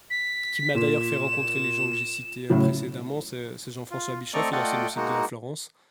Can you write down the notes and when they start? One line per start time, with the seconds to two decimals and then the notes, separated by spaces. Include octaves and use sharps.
0.10 B6
0.75 A#2 E7
2.50 A2 C#3 F#3
3.91 F4
4.34 A3 C4 D5 D#5 A#5 C#6
4.52 A3 F4 D5 D#5 F#5 G5
4.96 G#3 A#3 D#4 F#4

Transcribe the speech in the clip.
qui m'a d'ailleurs fait rencontrer les gens que j'ai cités euh, précédemment, c'est Jean-François Bischoff. Il enseigne au cycle de la Florence.